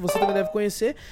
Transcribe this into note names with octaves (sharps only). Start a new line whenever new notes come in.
D5
A4
G5
D#5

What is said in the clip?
você também deve conhecer,